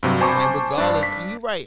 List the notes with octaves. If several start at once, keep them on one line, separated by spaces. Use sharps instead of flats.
G2 C3 F#3
C5 G#5 A5 B5 C#6 D6
G2 D4
B6